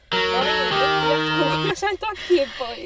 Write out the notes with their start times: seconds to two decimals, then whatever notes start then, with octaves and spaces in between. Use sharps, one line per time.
0.12 F#3 A#4
0.42 F#3 A4
0.71 D#3 G4
1.01 A#4
1.31 A#4